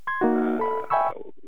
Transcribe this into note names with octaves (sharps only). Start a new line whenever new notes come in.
C6 G#6
A#3 D#4 F#4
A4 B5
E5 G5 G#5 B5 C#6 E6